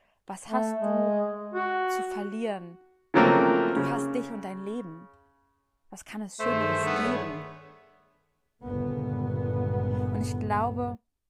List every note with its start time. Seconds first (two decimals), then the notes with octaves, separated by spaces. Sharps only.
0.49 A3
0.81 G#3
1.54 F#4
3.14 C#3 F3 F#3 A3 A#3 C4
3.76 C#3
6.40 G2 D#3 A3 G#4 C5
6.86 B3 D4 G#4 C#5
8.63 G1 C#2 A#2 B3